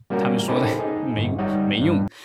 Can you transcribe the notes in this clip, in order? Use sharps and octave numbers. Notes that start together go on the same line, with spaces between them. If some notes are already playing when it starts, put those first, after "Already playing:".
G3 A#3 C#4 F#4 A#4
C#4 D#4 G4 A4 B4 C5
D#4 G#4
G1
G3 D#4 C#5 D#5 F#5
G2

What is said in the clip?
他们说的没没用，